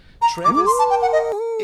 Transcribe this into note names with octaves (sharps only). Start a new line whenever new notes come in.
A#5
D6
D6
C6
A5
G5
F#5
D#5